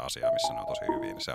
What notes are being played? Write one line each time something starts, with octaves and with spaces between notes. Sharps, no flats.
E5
G#5
D#5
E4